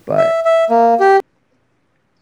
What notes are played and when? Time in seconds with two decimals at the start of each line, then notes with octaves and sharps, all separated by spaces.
0.17 E5
0.45 E5
0.70 A#3
1.00 G4